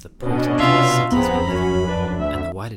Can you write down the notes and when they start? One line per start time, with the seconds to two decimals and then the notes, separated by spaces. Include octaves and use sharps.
0.22 B2 C#4 D4 D#5
0.59 C3 F4 E5 F5
1.12 D1 F2 B3 C4 G#4 A#5 B5
1.47 F#2 C#4 F#4
1.84 D4 B4
2.19 D2 E5